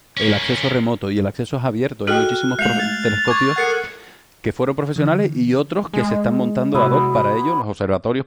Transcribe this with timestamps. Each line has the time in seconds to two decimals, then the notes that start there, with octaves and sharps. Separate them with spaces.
0.17 A#3 C#4
2.07 F#4 G#4 A4 D#5 G5 F6 F#6
2.59 G#3 A3 G6 C7 F7 F#7
2.79 A6
3.28 C#6 D6 G#6
3.56 A4 A#4 F#5 F#6 C7 C#7
4.96 D3 E3
5.94 G#3 G#4
6.74 C3 F#3 B3 E4 D#6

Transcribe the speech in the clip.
el acceso remoto y el acceso es abierto. Hay muchísimos telescopios que fueron profesionales y otros que se están montando ad hoc para ello, los observatorios